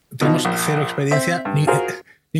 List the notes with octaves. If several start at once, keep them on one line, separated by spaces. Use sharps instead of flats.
B2 F3 D#4
A#1
C4 E5
G2
F4 F#4 G#4 A#4 C5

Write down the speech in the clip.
tenemos cero experiencia, ni, eh,